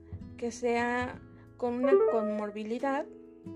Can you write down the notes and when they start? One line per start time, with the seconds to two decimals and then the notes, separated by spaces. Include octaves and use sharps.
1.83 C#5
1.91 G4
2.00 A4
2.08 D#5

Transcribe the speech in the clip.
que sea con una conmorbilidad